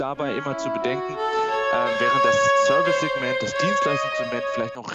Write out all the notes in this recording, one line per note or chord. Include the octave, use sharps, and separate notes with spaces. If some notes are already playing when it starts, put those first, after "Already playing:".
C#4
E4
F#4
A4
C#5
C#5
C5
C5
C#5
D#5
C#5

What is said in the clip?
dabei immer zu bedenken, äh, während das Service-Segment, das Dienstleistungssegment vielleicht noch